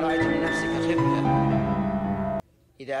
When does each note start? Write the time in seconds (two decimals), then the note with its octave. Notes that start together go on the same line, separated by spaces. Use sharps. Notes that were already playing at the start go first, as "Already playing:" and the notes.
Already playing: E3
0.09 A6
0.20 A1 B6
0.46 E3 A6
0.73 E3
0.98 C#3 B5
1.24 C#2 G5
1.51 G2 E5
1.78 G2
2.04 G2